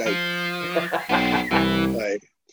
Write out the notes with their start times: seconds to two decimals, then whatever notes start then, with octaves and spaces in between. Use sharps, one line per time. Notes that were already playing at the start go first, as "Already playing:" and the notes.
0.06 F3
1.09 B1 B3 C4
1.51 C2 E3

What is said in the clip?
out. Like